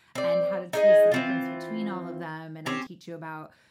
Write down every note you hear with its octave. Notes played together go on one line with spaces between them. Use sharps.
C4 D5
D#4 G#4 D#5
E3 C4 F4
C4 C#4 G4 C5